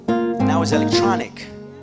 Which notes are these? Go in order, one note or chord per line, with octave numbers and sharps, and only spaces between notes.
A#3 F4
G#2 C4
A#3 D#4
F4
A#3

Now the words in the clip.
now it's electronic.